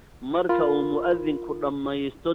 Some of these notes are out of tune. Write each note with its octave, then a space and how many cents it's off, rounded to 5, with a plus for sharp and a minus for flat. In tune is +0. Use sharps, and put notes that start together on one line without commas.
F4 +0 A#4 +0 B5 +0